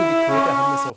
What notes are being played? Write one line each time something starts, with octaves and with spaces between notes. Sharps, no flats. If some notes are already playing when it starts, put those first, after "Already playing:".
Already playing: E4
C#4